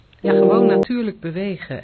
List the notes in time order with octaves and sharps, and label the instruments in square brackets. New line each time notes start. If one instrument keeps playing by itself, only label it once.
[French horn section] D#3 G3 D4 F4 A#4